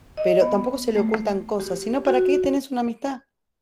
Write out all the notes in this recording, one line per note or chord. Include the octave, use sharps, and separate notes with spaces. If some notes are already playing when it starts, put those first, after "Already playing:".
D#5
B3
A3
G4
F#4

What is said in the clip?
Pero tampoco se le ocultan cosas, sino para qué tenés una amistad.